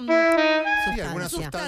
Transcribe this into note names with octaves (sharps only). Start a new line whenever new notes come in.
E4
D#4
G#5